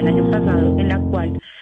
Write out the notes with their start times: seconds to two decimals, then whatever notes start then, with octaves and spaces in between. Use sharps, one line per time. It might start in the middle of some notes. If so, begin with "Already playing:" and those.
Already playing: C2 A#2 F3 A#3
0.43 F1 F2 D#3